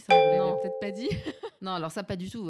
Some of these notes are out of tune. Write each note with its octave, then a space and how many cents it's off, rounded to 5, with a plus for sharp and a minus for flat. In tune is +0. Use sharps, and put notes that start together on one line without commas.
A4 +0 C5 +0 G5 +20